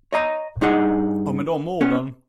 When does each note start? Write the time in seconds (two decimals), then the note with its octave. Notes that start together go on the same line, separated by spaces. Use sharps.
0.13 C#5 D#5 A#5
0.61 G2 D#4 G#4 F#5
1.81 B3 C#4 C#5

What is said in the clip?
Och med de orden